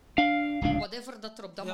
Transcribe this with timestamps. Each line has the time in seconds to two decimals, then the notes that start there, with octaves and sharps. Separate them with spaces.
0.18 D4 F5
0.61 D1 C#2 D4